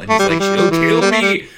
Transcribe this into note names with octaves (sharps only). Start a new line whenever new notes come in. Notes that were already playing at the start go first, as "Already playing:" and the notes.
A3
G3
E3
G3
G3
E3
G3
A3
G3